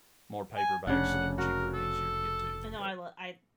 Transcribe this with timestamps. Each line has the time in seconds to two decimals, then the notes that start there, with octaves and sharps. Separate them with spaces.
0.56 G#5
0.87 F1 C#3 D4 F#5
1.38 F#4 A#4
1.74 A4